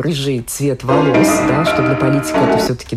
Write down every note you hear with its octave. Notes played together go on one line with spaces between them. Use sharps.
C#4 D4 F4 B4 C5
G#2 G3 D#4 C7 D7
F1 B1 D3 D#6
D#2 D#4 E6 F6 D7
F#3 G#3 A3 C#4 D4 E4
A3 C#4 F#4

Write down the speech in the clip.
рыжий цвет волос, да, что для политика это все-таки